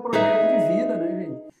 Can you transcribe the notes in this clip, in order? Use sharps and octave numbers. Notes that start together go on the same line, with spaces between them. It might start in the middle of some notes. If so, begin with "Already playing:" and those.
D#4 G#4 B4 D#5 E5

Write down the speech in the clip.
projeto de vida, né, gente?